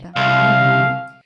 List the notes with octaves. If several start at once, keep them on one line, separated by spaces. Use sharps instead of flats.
C2 F5